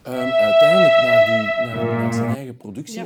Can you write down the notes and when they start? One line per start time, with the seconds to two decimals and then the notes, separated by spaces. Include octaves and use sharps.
0.17 E5
1.73 A#2